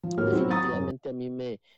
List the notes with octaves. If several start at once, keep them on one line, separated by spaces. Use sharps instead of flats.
F3
A2 A#3 F#4 F6
F#3 C4 E4 F#4
A#5 C#6 D#6 A6
F#2